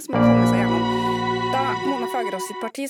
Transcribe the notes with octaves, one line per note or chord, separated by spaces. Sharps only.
A#1 A#3 F#4 D5 B5